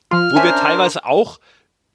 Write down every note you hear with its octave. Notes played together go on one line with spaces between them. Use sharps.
F3 F4 F6
C#4 D4 A#4 C5 E5 G#5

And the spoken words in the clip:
wo wir teilweise auch,